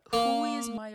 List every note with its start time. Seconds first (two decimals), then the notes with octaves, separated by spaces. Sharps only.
0.13 A#3